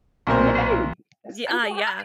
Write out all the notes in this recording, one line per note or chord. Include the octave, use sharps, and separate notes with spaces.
B1 A#2 C4 A#4 C5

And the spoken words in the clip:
yay That's Yeah, so uh, yeah.